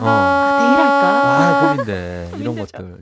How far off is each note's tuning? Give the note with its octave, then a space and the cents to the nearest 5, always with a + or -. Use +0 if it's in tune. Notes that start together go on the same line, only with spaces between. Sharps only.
C#4 +15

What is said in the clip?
어. 아, 내일 할까? 아, 고민돼. 이런. 것들.